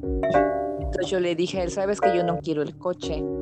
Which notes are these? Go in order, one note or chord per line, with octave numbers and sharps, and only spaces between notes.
E5
D4 G4 C5 D5 F5
E4 A4 C5 D5 F5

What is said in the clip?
Entonces yo le dije a él, sabes que yo no quiero el coche.